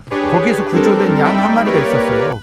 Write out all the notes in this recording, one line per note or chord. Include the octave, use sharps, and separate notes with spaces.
D4 G4 G#4 B4 C#5
G3 C4 D4 A4 A#4
G3 D#4 D5 E5 G5 B5
A#3 G4 A#4 B4 C#5 D5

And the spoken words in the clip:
거기에서 구조된 양 한 마리가 있었어요.